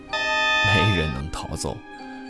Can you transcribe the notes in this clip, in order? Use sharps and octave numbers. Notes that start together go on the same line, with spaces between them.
D#5 A5